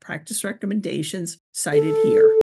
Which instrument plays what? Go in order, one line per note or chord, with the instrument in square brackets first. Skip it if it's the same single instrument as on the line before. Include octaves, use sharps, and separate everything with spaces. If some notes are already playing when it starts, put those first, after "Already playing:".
[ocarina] A4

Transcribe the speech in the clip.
practice recommendations cited here.